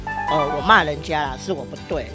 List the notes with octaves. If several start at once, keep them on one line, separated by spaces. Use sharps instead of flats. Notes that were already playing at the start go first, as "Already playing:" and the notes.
A5
G#5
B5
D6
F#5